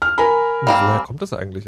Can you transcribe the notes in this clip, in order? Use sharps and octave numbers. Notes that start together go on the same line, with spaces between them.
F6
A#4 G#5 B5
G3 A#3 C4